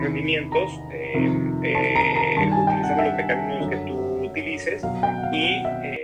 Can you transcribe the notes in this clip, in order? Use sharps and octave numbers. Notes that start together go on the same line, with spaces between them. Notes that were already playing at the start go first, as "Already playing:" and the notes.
Already playing: E2 C3 D#3 B5
A#5
F2 C3 D#3
A5
A#5
A#5
G2 D#3 G3 A5
G#5
G5
F#5
E5
F#2 D3 F#3
B2 F#3 F5
G5
F#5
F5
F#5
E5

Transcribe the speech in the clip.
rendimientos eh, eh, utilizando los mecanismos que tú utilices y